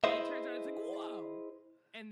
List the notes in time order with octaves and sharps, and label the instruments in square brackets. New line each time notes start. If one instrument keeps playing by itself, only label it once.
[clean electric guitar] E4 G#4 B4 C5 D#5 E5